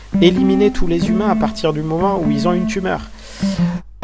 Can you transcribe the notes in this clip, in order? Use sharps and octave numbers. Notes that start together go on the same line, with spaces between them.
G3
C4
G3
A3
G3
A3
G3
F3